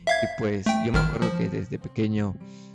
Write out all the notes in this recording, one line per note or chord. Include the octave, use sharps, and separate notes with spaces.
E5 F5 G#6
A3 G5
G1 D#3 F6
F3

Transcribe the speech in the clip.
Y pues yo me acuerdo que desde pequeño